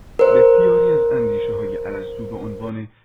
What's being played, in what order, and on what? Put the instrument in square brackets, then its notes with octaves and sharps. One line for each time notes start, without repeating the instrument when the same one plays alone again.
[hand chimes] A#4 C5